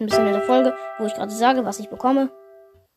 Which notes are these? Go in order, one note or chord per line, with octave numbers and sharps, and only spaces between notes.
G4 E5